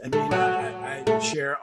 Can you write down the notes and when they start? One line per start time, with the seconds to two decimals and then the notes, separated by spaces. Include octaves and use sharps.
0.13 A3
0.31 F#3
1.07 A3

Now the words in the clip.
I mean, I, I, I share